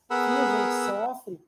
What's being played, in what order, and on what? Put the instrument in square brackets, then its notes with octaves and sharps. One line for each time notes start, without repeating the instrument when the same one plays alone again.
[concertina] B3 G#4 A#4 F#5 B5 E6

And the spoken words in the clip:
que a gente sofre,